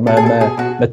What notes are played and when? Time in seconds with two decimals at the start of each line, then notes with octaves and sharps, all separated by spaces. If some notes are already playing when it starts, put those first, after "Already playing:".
0.07 B2 A4
0.17 G#4
0.24 B2 A4
0.41 B2 G#4
0.58 B2 F#4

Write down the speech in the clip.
med, med, med